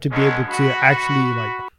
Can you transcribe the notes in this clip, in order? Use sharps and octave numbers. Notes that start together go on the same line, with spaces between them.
D3 F#3 G#3 B3 C#4
F#4 B5